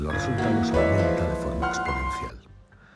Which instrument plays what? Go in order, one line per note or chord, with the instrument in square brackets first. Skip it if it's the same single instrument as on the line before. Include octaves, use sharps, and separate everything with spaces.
[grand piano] G1 G#6
[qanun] E3 A#3 [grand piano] F#4
[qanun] E3 G#3 C#5 [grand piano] B4 D5 E5
[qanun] F3 E4
[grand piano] F#5 C6 F6
C6 C7